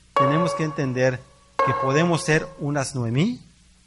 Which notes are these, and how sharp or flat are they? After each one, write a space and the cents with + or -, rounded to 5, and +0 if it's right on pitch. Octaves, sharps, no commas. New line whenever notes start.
C#5 +20
C#5 -40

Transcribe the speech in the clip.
tenemos que entender que podemos ser unas Noemí